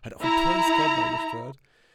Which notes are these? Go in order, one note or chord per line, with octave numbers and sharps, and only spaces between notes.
E4 A#5